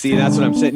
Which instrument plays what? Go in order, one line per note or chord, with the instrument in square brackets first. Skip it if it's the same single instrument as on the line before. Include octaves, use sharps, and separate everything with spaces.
[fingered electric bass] C3 D#3 G#3 [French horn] D4
[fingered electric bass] B3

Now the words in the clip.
See, that's what I'm saying.